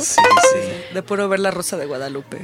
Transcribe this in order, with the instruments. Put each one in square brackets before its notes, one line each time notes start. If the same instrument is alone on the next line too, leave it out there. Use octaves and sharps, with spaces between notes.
[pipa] A#5
B4
C6
F5
C5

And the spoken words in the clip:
Sí, sí, sí. De puro ver la rosa de Guadalupe.